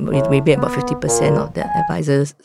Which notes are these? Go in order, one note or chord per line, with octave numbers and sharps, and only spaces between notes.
A2
B3
A#2
G#5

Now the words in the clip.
we rebate about 50% of the advisor's